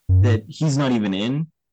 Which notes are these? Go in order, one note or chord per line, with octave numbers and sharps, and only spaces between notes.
F#2
G#2